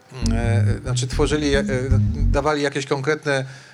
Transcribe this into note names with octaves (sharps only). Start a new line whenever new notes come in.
F#1
G#2
D4
B2
E1
C#2
G#3
A#1
G#2
D#2
F#1
C#2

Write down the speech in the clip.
znaczy tworzyli, e, dawali jakieś konkretne